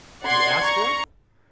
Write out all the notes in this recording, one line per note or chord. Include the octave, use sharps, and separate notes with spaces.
D5 F#5 C6 G#6
A#5 C#6